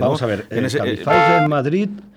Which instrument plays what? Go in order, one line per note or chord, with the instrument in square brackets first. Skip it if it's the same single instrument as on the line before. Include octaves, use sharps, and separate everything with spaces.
[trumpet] A4 [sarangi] F5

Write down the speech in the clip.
Bueno, vamos ¿no? a ver. En el ese- eh, por- en Madrid